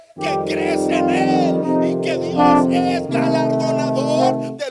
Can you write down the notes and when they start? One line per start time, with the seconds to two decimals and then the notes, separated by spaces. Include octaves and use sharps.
0.17 F2 D#3 G3 G4
0.89 F4
1.62 F2 C3 D#3 D#4
2.35 D4
3.07 C3 D#3 A3 A#3
4.15 C4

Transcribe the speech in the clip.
que crees en Él y que Dios es galardonador de